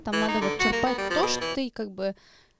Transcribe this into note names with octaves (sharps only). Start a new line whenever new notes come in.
E3
D#4
D3
F#4
A#3
B3
G3
F3
B2
E3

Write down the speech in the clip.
там надо вот черпать то, что ты как бы